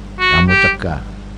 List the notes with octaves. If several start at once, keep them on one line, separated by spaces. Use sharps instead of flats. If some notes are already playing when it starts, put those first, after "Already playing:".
F#4
G4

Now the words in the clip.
kamu cegah.